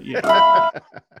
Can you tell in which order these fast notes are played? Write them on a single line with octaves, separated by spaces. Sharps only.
F5 E5 B5